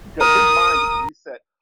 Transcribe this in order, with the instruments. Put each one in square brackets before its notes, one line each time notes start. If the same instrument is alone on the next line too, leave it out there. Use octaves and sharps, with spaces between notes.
[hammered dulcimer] A#4 [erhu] D#6